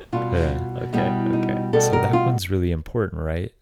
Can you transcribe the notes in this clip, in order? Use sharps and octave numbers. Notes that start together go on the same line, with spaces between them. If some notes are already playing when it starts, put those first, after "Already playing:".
B2 G3 B3 F4
B2 G3 B3 E4
D#4
B2 G3 B3 A4
A#4
F4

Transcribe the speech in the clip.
Okay. Okay. So that one's really important, right?